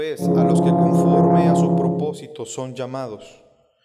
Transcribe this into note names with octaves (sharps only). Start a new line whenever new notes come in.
G#2 C#3 E3 F3